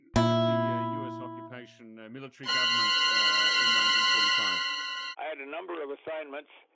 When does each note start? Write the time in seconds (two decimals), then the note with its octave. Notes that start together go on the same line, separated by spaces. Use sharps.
0.16 A#2 E4
2.46 C6 F6 F#6 B6